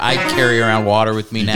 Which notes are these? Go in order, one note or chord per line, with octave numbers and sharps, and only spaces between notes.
F3
F#3
D#4
F4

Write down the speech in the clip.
I carry around water with me now.